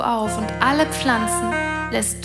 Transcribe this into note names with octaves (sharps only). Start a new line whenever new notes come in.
F4
D#3
D#3
F4
D#4